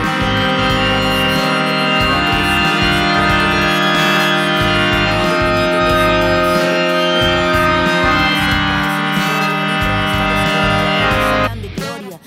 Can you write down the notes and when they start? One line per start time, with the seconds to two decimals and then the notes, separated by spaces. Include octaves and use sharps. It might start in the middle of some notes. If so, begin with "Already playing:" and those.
Already playing: D#3 G3 C4
0.21 G6
0.58 F6
2.07 D#3 G3 D4 F4
2.81 F6
3.55 G#6
4.30 G6
4.67 F6
5.05 F3 C4 D#4 D#6
5.79 D#6
6.53 F6
6.90 G6
7.28 D6
7.64 D#6
8.01 D#3 G3 D4 C6
8.39 G#5
10.26 F5
11.00 D3 G#3 C4 D#5